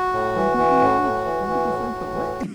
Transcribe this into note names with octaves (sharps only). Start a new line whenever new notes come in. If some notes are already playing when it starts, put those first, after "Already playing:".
Already playing: F#4
A2
E3
E3
A2
A2
E3
E3
A2
A2
E3